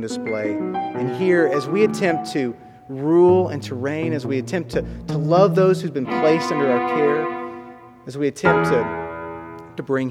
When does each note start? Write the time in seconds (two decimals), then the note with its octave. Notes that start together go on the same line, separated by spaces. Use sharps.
0.10 B3
0.26 C7
0.44 D#4
0.60 F#3
0.74 G5
0.94 B2
1.21 E4
1.37 F#4
1.54 D6
1.67 E3
1.81 D2
2.08 F#5
3.29 G#2
4.02 B2
4.25 A#2
4.73 A#1
5.09 D#3
5.37 E3
6.07 B3 F4
8.45 E2 G#4 F6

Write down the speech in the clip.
display. And here, as we attempt to rule and to reign, as we attempt to, to love those who've been placed under our care, as we attempt to, to bring